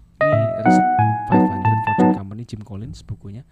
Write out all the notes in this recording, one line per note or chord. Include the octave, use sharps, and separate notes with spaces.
D#5
A2 E5
F#3 B3 D#4 F#5
A2 G#5
F#3 B3 D#4 A5
A2 A5
A5
F#3 B3 D#4 A5